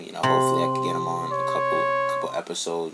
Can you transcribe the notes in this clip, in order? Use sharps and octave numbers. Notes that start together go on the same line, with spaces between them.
C3 C6
C#5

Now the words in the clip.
You know, hopefully I could get them on a couple couple episodes.